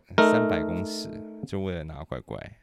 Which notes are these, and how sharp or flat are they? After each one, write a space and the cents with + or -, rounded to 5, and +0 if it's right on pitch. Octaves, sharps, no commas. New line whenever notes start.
A3 -15 D#4 +0 A#4 +0